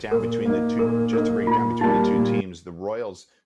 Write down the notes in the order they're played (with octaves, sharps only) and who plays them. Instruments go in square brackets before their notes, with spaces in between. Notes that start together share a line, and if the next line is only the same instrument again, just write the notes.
[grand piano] A#2 [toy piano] A#4
[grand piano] A#3 D#4
[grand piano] A#2 [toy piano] A#4
[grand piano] A#3 D#4 [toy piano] A#4
[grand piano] A#2 [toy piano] F4
[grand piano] G3 A#3 F4 [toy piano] D#4
[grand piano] A#2